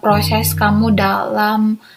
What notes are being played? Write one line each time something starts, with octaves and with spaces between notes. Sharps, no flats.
F#2 D#3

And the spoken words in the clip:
proses kamu dalam